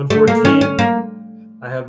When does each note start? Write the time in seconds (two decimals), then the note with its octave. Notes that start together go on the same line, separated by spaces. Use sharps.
0.10 A3
0.27 A#3
0.45 C#4
0.61 C#4
0.79 A#3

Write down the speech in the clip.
and 14. I have